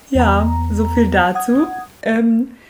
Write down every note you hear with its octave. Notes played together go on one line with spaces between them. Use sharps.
E2 B3 A#5
F#5 D#6 G#6